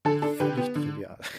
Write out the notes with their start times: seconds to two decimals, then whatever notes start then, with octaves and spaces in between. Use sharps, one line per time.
0.05 D3 A4
0.22 D4 A4
0.40 D3 G4 B4
0.57 B3
0.75 D3